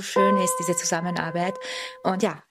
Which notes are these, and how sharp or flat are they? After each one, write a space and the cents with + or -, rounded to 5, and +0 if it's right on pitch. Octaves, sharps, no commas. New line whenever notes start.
C5 -40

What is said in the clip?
schön ist, diese Zusammenarbeit. Und ja,